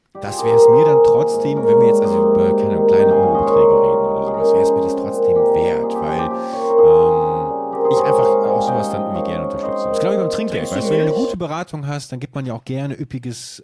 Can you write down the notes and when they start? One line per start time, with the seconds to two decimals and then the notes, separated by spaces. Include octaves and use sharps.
0.15 G3 G4
0.26 F4 G#4
0.38 C3 G4 A#4
0.50 G4 A#4
0.62 A#3 G#4 C5
0.85 D#3
1.10 A#3
1.33 G#2
1.57 G#2 A#4 C#5
1.80 G3
2.04 A#3 C5 D#5
2.28 C3
2.52 D#4
2.75 D#3
2.99 C#4 D#5 G5
3.11 F5 G#5
3.22 G#2 C#5 F5
3.34 C5 D#5
3.46 F4 A#4 C#5
3.70 G3
3.93 G#3
4.17 C#3
4.27 G#4
4.34 A#4
4.41 C#4 G#4 C5
4.64 F3
4.88 C4
5.12 A#2
5.36 A#2 G4 A#4
5.59 G3
5.83 C#4 F4 G#4
5.95 G4
6.07 F3 G4
6.19 G4
6.31 F4 G4
6.53 A#3 C#5
6.61 C5
6.70 A#4
6.77 C4 F4 G#4
7.01 C#3
7.25 C#3
7.49 G3
7.72 C4 G4 A#4
7.85 G#4 C5
7.96 G#2 A#4 C#5
8.20 G#2 C#5 F5
8.43 G3 F5 G#5
8.67 C#4 D#5 G5
8.91 F3
9.15 F4 C#5 F5
9.38 G#3
9.62 C4 C5 D#5
9.86 A#2
10.09 F4
10.33 G#3
10.56 C4 C#5 F5
10.80 A#2
11.05 F4